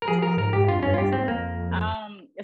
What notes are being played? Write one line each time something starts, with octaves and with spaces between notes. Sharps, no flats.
A#4
F3 G#4
F3 A#4
G#2 A#4
G#2 G4
G2 F4
F2
G2 C#4
F4
G2 G4
G#2 C4
F2 A#3